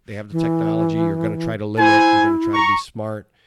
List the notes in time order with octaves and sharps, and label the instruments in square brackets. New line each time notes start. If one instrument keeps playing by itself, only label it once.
[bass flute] E3
[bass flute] E4 [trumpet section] C5 G#5
[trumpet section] A#5 C#6